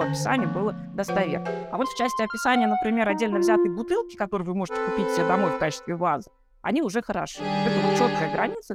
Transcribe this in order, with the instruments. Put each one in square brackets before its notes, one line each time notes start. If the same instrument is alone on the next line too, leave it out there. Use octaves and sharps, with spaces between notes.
[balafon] D3 D#3 C#4 C5 G#5
D#3 F3 A3 B3
F3 F4 B4 C5 F#5
G4 G#4 B4 C5 E5 G#5
[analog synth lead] C6
F6
F#5
D#4
F4
[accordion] C4 A4 B4
[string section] D#3 G3 D4 G4 G#4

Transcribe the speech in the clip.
описание было достоверным. А вот в части описания, например, отдельно взятой бутылки, которую вы можете купить себе домой в качестве вазы, они уже хороши. Это вот четкая граница,